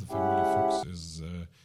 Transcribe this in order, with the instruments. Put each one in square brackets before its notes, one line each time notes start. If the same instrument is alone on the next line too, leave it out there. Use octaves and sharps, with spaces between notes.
[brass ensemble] G#3 E5 F#5 [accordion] C#4 E4 G4